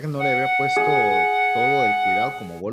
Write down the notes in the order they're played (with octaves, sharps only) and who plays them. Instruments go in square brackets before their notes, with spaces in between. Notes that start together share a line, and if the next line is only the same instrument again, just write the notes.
[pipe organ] F#5
[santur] G#4